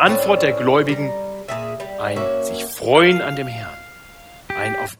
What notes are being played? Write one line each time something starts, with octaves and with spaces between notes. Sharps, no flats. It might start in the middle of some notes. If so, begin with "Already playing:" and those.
A2 C4 C#4 D5
G3 A#5
A#2 G#4 E5
G3
A#3 C#4 F#4 E5
F5
G4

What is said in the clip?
Antwort der Gläubigen ein sich freuen an dem Herrn, ein auf